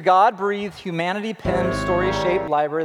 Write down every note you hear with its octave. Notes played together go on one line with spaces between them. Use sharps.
G#1 C3 E4 C#5
C#3 G3 C4 A#4